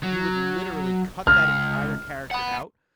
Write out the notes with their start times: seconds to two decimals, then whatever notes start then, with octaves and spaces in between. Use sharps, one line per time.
0.03 F#3
1.27 C#2 F6
2.31 F#5 B5